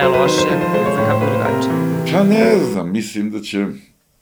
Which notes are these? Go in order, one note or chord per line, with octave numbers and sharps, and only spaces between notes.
F#3 C5
B4
D#3 C5
C5
F3
C5
G#3 C5
C#5
A2 C#5
C5
A#3 B4
C5
C3 A#4
E3
C3
C3
F#3 B4